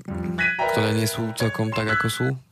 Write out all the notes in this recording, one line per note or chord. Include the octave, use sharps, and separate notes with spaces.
F2 G3
F#6 G#6 A#6 B6 D#7
A#4 B4 D5 E5 G5 A#5
C#5 G#6
C6 E7
E6 F#6 G#6 B6